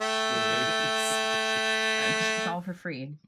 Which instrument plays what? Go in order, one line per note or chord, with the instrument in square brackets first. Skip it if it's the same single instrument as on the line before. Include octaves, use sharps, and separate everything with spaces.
[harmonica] A3 E5 G5